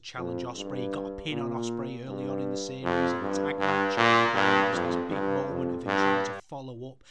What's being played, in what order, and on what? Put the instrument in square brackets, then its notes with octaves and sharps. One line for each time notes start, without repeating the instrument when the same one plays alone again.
[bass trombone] F2
G2
A#2
G2
F2
G2
G2
A#2
G2
F2
G2
F2
G2